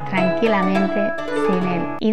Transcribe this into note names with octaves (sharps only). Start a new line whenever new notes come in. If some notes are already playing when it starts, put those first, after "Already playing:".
Already playing: C#3 G#3 B3
E4 E5
D4 D5
F#5
E4 E5
D4 D5
B4
A4
G#4
F#4
C#3 E3 G#3 D4 E4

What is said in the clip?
tranquilamente sin él. Y